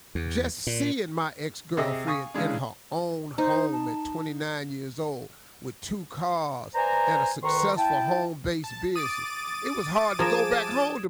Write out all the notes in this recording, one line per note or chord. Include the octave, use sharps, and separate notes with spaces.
E2
A#2
C3 G4 G#4 D#5 E5
F5 G#5 C#6 D#6
C#3 E3 G#3 D4
D#4 C5
A5
B4 C5 D5 G#5 A#5
D2 D#3 B4 A#5 C6 C#6
E4 G5 A5
A5
D6 D#6 A6 D7 D#7
F3 F4 G#4 A#4 A5 G#6 E7